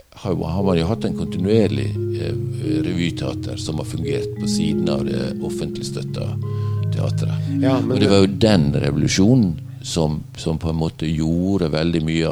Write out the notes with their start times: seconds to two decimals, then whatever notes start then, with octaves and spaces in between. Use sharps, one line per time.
0.23 C3
0.58 G#4
0.92 G#3
1.27 G#2
1.62 G#2
1.95 F4
2.30 C3
2.64 D#4
2.99 F#2
3.33 A#2
3.67 A#2
4.03 G#4
4.36 G#3
4.71 F4
5.06 F#3
5.40 F4
5.74 C#3
6.08 G#2
6.43 G#2
6.77 D#3
7.13 D#3
7.47 C#4
7.81 G#2
8.16 C3
8.50 C3